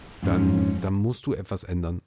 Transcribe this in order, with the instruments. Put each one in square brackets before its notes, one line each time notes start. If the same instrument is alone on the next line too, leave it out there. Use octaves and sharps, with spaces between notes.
[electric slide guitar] F2 G#2 C#4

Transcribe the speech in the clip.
dann, dann musst du etwas ändern.